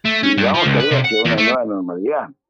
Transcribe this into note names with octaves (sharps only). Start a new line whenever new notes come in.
A3
C#4
G2
F3
C#2
B4
C3
F#5
E2
A3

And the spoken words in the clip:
y vamos a ir hacia una nueva normalidad.